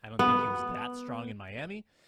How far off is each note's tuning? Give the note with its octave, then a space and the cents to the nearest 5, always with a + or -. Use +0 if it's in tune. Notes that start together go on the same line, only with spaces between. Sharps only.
B3 +0